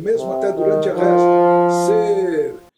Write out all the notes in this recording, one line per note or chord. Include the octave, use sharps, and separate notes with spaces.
C3
D#3
F3